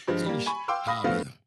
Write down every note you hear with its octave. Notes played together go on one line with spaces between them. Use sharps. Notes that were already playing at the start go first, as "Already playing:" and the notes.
G2 F3 G#3
G3 A#3
G#5 B5 C#6
F5 G5 C6 D6 E6
F5 B5 D#6 A#6
G2 F3 A3 B3 F4 F5